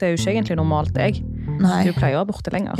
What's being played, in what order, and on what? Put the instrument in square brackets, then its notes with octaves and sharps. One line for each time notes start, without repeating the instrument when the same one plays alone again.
[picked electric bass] A2
F#2
F1
C3
D#1
D3
F3
C3